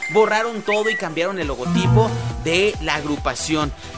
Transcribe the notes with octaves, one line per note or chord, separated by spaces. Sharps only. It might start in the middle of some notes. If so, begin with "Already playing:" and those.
F3
A#3
B2
A#2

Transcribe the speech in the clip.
Borraron todo y cambiaron el logotipo de la agrupación.